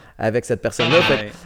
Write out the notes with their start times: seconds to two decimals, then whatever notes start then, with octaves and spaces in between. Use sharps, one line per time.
0.80 E3
0.91 B2
1.01 A2